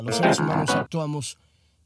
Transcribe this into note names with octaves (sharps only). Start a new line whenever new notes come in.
A2 A#3
C#2 C3 F3 G3 G#3 G5
C#2
G1 C2
G#1 B3 C#4 B4